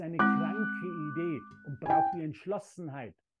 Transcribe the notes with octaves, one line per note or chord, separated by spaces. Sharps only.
G#3 C4 D6 F#6
G5 G#5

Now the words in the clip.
eine kranke Idee und braucht die Entschlossenheit,